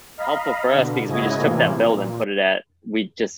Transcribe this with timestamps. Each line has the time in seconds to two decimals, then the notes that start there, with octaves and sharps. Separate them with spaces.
0.17 D#5 F5 A#5 B5
0.71 B2 D3
1.08 G#2 C#3 E4 F#4 D#5 G#6
1.37 A2 C3 E3 F3 A#3
1.76 A#2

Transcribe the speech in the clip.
helpful for us because we just took that build and put it at we just